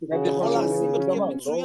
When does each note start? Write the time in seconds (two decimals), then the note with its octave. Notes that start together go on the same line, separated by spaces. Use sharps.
0.12 C#3 F#4
0.41 C#3 F4
0.57 D#4
0.71 C#4
1.00 C#4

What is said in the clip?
יכול לשים הרכב מצוין.